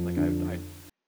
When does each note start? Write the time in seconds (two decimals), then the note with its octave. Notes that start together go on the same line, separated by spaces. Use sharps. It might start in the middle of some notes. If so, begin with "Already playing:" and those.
Already playing: F2
0.17 D3